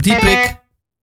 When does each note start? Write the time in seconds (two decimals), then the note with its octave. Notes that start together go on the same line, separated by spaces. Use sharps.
0.10 A#3
0.18 A4
0.27 B3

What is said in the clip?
Dieprik.